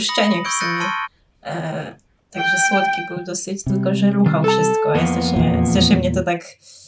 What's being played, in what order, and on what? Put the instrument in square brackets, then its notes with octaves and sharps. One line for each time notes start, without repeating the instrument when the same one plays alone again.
[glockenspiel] B5 D#6 A#6 C#7 F#7
C#6 E6 G6 G#6 D7
F#6 G6 A6 A#6 C#7 D#7
A5 C6 C#6 F6 G#6 D#7
[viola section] G5
[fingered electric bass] C3 G3
[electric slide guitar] D#3
A4 A5
F2 A#3 B3
[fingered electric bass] E2 A#2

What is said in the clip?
szczeniak w sumie. E, także słodki był dosyć, tylko że ruchał wszystko. Ja strasznie, strasznie mnie to tak...